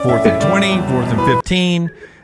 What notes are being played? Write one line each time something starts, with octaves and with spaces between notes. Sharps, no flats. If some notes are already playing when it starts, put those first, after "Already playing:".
Already playing: C#4 D5
A2 E5
A2 E5
G3 D5
F#3
E2
E2
B2
E3 B4